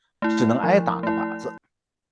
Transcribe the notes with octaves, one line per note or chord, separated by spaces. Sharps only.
A3 E4
F3
A3 E4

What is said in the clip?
只能挨打的靶子。